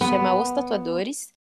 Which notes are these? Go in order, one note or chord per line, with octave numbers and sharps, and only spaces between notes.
B3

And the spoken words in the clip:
chama Os Tatuadores.